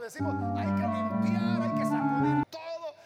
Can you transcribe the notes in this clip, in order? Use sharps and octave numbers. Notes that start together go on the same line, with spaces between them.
G2 C#4
A#3
G3
A#3
A3
A2 G3
A#2
A3
D3
D4
D3 C#4
C#3 D4